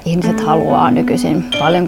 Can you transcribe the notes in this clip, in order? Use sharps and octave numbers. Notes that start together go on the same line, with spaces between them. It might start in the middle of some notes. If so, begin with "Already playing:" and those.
A3
B3
D4 D7 G7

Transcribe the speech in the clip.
ihmiset haluaa nykyisin paljon